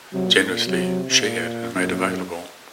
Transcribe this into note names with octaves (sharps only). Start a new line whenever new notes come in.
C3 F#3
A#2
G#2
A#2
C3 F#3
C3
A#2
F#2 A#2